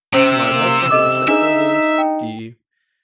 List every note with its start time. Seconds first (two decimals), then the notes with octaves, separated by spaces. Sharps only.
0.14 C3 C#4 C5 E6
0.53 A#3
0.91 C3 A4 D#5 D6
1.28 D4 D#4 G#4 B4 E5
1.98 G5